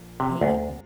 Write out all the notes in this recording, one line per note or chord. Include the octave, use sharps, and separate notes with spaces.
C3
D2